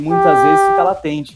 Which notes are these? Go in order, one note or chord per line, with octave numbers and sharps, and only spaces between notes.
G4